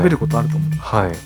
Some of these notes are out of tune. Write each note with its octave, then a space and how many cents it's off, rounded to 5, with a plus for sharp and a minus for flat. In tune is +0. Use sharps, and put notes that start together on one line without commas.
D#3 -15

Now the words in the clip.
喋ることあると思う、はい。